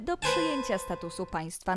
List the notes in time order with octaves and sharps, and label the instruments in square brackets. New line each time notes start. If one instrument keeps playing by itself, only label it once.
[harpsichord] B4 C5 G#5 A5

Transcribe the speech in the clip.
do przyjęcia statusu państwa